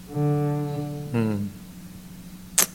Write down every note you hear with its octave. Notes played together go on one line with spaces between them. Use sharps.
D3